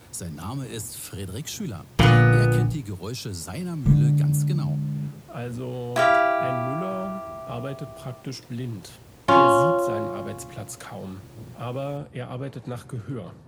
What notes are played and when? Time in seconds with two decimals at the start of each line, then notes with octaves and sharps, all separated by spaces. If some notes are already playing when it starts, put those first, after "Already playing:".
1.99 A#1 A#2 D3 B3
3.86 D3 G#3
5.96 E4 G4 F5
9.28 C#4 F4